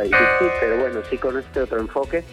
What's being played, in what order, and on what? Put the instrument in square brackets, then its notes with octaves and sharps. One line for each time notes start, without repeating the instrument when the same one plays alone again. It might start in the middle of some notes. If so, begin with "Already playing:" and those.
[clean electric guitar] C5 D5 D#5 F#5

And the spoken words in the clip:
difícil, pero bueno, sí con este otro enfoque.